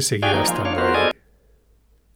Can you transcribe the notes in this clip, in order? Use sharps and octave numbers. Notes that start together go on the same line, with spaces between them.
F#4 G#4 D5 F5 G5 G#5
F3 A#3 D#4
F4
D4 C#5 F5
B3 F4 F#4 A#4 C5
G#4 A4 D5 D#5 G#5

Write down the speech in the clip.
seguirá estando ahí.